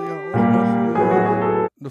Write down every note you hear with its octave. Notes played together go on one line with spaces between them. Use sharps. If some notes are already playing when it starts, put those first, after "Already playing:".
Already playing: G4
A#2 G3 A#3
A2 F#3 B3 G#4
F#4
G#4
A4